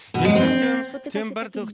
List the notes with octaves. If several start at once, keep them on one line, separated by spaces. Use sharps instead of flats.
B2
G#3
C4